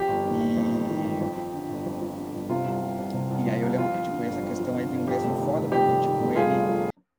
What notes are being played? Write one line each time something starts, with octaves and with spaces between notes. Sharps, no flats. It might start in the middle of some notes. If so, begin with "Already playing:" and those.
Already playing: F2 G4
G1
D#3
G1
F2
G1
D#3
G1
F2
F3
D3
G1
F2
F3
D3
G1
C3 F4
C2
F3
C2
C3
C2
F3
C2
F2 F4
F3
D3
G1
F2
F3
D3
G1
F2 G4
F1
D#3
F1
F2 G4
F1
D#3
F1
G2 F4 G#4
G1
F3